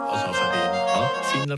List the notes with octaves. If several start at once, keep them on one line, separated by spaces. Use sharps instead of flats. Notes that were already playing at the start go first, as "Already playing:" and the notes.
Already playing: A#3 C#4
D#4
F#3 A#3 C5
D#5
F5
C#5
C5
F3 G#3 C#5
C5
C#5